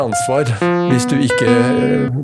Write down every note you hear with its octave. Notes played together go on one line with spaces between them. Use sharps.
F5
F3
B3
B4
B3